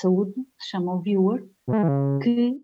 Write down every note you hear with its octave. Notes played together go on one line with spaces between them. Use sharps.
B2
A3
G#3
E3
C#3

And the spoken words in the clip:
saúde, que se chama o Viewer, que